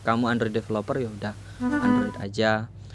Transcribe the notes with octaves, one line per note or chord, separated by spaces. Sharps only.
B3
D4
B3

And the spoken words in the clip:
Kamu Android developer ya udah Android aja.